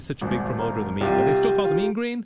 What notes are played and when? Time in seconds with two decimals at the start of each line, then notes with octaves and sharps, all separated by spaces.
0.21 D#1 G#1
0.59 A#4
1.01 C2 F4 G4
1.64 F4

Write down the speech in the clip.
such a big promoter of the mean? Are they still called the Mean Green?